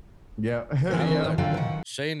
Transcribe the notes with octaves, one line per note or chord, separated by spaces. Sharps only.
E3 C4 A#4
D#3
F#2 D3 F#3 F4 F5 G5
D#3 F#5